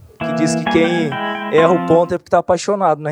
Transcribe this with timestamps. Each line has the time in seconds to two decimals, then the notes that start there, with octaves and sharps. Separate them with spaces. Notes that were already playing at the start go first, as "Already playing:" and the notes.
0.21 E3 A#3 E4
0.66 E3 G3 A#3 G#5
0.84 G5
0.90 G#5
1.12 G#3 E4 G5
1.35 G5
1.58 F3 C4 F4 C5